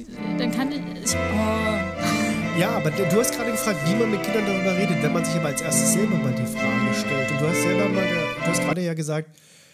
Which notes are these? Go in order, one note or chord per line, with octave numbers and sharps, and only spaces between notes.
D3 F3 G#3 D4
F2 E3 B3 E4 C5 E5
C5 E5
A2 E3 G#3 D4 D5 F5
C5 E5
B2 B3 D4 C5 E5
C5 E5
C3 E3 B3 E4
D5 F5
A2 E3 A3 C4
C5 E5
C3 E3 A3
A2 G#3 C4 C5 E5
C5 E5
B2 A3 D4 A4 C5
B4 D5
C3 F3 B3 D4 C5 E5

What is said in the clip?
dann kann ich. Oh. Ja, aber du hast gerade gefragt, wie man mit Kindern darüber redet, wenn man sich aber als erstes selber mal die Frage stellt. Und du hast selber mal, du hast gerade ja gesagt,